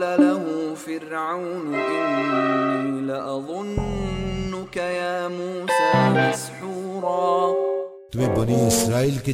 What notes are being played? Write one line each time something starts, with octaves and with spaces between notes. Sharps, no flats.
D4
E4 G4 D#5 E5 C6
F#4 D#5
F1
C5 A5 B5
C3 G3
A#4 E5 G5
G4 C#5
B2 D3 G3 E4 C5 C#5
A2 F#3 A#3